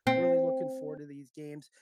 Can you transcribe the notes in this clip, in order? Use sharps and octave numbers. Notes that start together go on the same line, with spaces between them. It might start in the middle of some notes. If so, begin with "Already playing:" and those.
C4